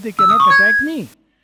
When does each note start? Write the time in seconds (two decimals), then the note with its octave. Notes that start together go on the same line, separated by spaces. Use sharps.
0.19 E6
0.29 D#6
0.40 C#6
0.50 G#6